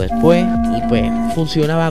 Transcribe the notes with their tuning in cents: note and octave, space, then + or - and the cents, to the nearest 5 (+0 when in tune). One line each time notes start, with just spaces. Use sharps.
A#3 -15
A#3 -20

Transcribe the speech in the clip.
después y pues funcionaba